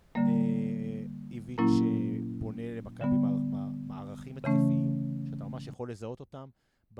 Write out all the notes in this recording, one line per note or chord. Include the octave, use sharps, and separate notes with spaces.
D3 G3 A#3
A#2 F#3 A#3 C#4 E4
D3 G3 B3
C#3 E3 A3 C#4